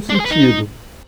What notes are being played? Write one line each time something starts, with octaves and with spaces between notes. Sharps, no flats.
D4
C5
G#4
B4
D#4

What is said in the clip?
sentido.